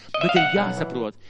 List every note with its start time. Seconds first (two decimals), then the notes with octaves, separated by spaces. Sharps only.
0.14 D#5
0.21 E5
0.29 F5
0.35 B1 F#5
0.56 B1
0.77 E3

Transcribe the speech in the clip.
bet ir jāsaprot,